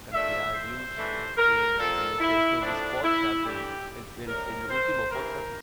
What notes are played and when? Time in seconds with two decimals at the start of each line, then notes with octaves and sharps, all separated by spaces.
0.13 A#2 A3 D4 E5
0.54 C5
0.95 E3 A3 D4
1.37 A#4
1.79 A#2 F3 C4 A4
2.20 E4
2.62 A2 F3 A3 C4 D4
3.04 E4
3.45 E3 A3 D4 G4
4.28 A2 G3 C4 A#4
4.70 C5
5.11 G2 E3 A#3 A#4